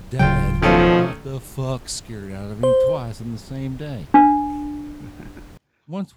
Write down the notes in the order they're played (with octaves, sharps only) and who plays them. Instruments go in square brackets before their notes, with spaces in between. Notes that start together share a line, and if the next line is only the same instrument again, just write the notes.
[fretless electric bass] D1 C#3 F#3 [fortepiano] F4 G5
[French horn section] B2 F3 [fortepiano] D#3 A3 C#4
[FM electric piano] C5
[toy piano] D4